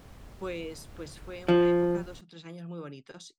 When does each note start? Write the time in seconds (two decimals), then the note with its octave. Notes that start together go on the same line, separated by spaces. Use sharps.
1.48 F3